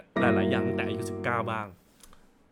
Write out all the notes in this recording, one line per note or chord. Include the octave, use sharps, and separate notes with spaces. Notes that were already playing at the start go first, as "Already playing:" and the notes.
G1 F#3 A#3 E4 D6 A#6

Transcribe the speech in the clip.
ลายๆหลาย ๆ อย่างตั้งแต่อายุสิบเก้าบ้าง